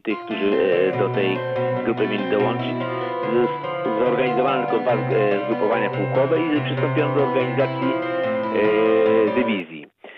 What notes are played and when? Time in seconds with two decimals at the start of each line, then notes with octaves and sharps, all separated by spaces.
0.10 F4
0.31 A3
0.52 C4
0.72 D3
0.93 B2
1.14 A3
1.35 C4
1.56 B2
1.76 B2
1.97 A3
2.18 C4
2.40 B2
2.59 E4
2.80 F3
3.01 B3
3.23 D3
3.44 E4
3.64 F3
3.85 B3
4.06 D3
4.26 F4
4.48 G3
4.68 B3
4.89 C3
5.10 F4
5.31 G3
5.51 B3
5.73 C3
5.93 C3
6.15 E3
6.36 B3
6.56 C3
6.77 C3
6.98 E3
7.18 B3
7.40 C3
7.60 E4
7.82 F3
8.02 C4
8.23 A2
8.43 E4
8.64 F3
8.86 C4
9.06 A2
9.27 G3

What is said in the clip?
tych, którzy do tej grupy mieli dołączyć, zorganizowano tylko dwa zgrupowania pułkowe i przystąpiono do organizacji dywizji.